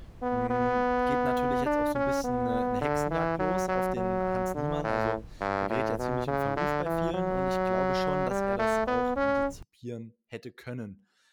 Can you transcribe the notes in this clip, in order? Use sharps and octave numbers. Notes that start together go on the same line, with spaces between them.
B3
B3
D4
C#4
B3
D3
E3
F#3
F#3
F#3
D3
A2
G2
A2
B2
C#3
D3
E3
F#3
G3
A3
B3
C#4